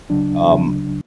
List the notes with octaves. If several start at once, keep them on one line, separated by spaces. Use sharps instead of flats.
D2 C#3 F#3 D4
D2 C#3 F#3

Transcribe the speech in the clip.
Um,